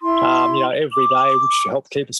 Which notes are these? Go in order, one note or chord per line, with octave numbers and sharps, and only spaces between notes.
E4 C6
D6